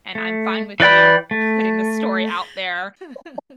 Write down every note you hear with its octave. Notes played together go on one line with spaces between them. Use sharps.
A3
E3 B4 D5 G5 B5
A3